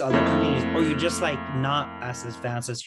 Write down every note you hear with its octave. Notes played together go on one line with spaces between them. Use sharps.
F2 A3 A#3 E4